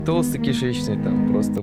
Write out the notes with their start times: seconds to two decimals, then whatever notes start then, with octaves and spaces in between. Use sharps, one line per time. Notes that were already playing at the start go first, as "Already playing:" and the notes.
Already playing: D#2 D#3 G#3
0.10 B3
0.40 A#3
0.70 G#2 D#3 G#3 B3
1.00 B3